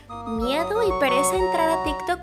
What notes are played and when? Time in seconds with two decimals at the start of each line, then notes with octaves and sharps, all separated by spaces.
0.09 A#3 D#6
0.26 D#6
0.42 F#3 E6
0.59 D#6
0.75 F#3 D#6
0.90 C#6
1.08 F#3 C#6
1.39 F#3 A#5
1.71 F#4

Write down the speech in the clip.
miedo y pereza entrar a TikTok,